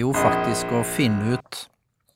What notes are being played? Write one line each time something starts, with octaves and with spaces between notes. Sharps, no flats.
A#1 D#5